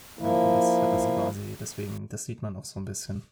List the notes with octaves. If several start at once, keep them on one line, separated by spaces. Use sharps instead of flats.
F3 A#3 E4